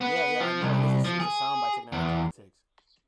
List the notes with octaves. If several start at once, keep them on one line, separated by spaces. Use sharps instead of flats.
B3
F3
C2
F3
G#4
E2